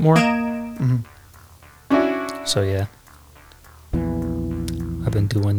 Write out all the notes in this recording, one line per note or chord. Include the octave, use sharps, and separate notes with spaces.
A#3 D#5 A#5 G#6 D7 E7
C#4 D4 E4 F#4
A#1 E2 E3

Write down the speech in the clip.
more. Mhm. So yeah, I've been doing